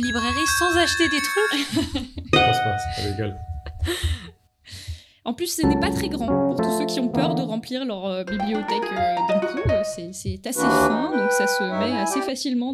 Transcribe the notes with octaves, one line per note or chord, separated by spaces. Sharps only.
G#6
C#6
C#6
G6
G6
A6
G#6
C#7
F6
D#5 F#5
C#2 F#3 A4 A5
C#3 F#3 C#4
F3 A3 A4 C5 E5 A5
D3 E3 A#3 B3
C5
G5
D4
A#4
G#4
F5
A#5
D#5
F#4
C#5
D#5
D#2 E3 A#3 D4 F#4 B4
D#4
B4 G5
G2 D#4 C#5 E5
E4 G#5
G4 D5 G5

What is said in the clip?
librairie sans acheter des trucs. Je pense pas, c'est pas légal. En plus, ce n'est pas très grand pour tous ceux qui ont peur de remplir leur euh, bibliothèque euh, d'un coup. C'est c'est assez fin, donc ça se met assez facilement